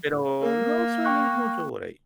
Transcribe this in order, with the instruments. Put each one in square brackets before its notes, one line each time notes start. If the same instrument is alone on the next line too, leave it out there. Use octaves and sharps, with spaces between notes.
[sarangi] A#3 [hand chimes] A#4
[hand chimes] G5 C#6 F#6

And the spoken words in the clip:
Pero no suelo ir mucho por ahí.